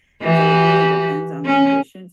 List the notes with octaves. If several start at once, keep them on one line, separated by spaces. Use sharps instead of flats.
E3 F#4 G4
C#4